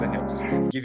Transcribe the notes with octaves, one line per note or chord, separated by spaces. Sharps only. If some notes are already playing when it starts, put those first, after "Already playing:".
Already playing: C#2 C#3 G3 A#3
C#3 F3 G#3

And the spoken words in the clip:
the head. Just give